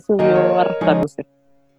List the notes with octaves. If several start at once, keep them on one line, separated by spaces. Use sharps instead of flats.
D#3 A#3 D#4 G#4 A#4 D#5
C#5
A#4
F3 G#3 D#4 G#4 C#5